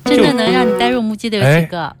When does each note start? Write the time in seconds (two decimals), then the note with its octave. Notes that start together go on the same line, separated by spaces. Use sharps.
0.06 B3
0.47 F#3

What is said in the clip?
真的能让你呆若木鸡的有哎几个？